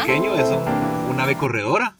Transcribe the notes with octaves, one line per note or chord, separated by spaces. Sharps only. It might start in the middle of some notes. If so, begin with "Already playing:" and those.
Already playing: A3
C4 E4 A4 C5
A3
C4 E4 A4 C5
E3
A#3 D4 G4
E3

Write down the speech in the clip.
pequeño, es un, un ave corredora.